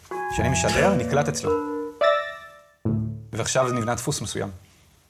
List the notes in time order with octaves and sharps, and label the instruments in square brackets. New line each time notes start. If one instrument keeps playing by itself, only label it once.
[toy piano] F#4 C#6 [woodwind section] G#5
[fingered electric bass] F2 [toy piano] E4 E5
[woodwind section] A#3 [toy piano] B4 C#5 D5
[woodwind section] D4 [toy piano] A#4 B5
[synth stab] D5 E5 D6 E6 A6 A#6
D2 A2
D#5